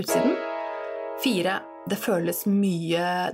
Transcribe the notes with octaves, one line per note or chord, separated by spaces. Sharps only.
E4 G#4 A#4 C#5 D#5 E5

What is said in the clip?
utsiden. Fire, det føles mye